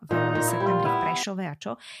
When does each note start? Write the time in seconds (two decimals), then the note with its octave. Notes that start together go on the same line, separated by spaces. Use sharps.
0.10 A#2 D#4
0.29 D#4
0.35 A#2
0.48 E4
0.60 G3
0.66 F4
0.85 B3 E4